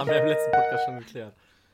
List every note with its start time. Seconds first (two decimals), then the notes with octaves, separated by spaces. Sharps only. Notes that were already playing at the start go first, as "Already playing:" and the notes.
0.07 A#4 D#5
0.53 F#5